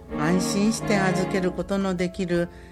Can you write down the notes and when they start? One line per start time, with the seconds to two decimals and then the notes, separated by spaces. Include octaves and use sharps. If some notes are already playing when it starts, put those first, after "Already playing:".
0.11 D#3 A#3 C#4
0.79 D#3 G#3 C#4 F4